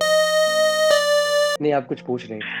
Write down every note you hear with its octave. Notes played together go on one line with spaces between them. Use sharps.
D#5
D5